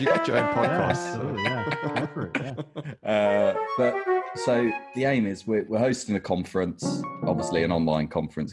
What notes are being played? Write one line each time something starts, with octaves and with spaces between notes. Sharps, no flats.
E4
D4
C4
F3
G#2
B5
A#4
D3
A#4
C#5
A4
C#6
E5
G4
F#4
C5
A#4
C#4
G#5
C#3 F3 G3 B3 C#4 D4
C#6
C#3 E3 A3 A#3 F5
F4 C#5 D#5 A5
G#2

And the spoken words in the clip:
you got your own podcast. Yeah, absolutely, yeah. Go it. Yeah. Uh, but so the aim is we're, we're hosting a conference, obviously an online conference,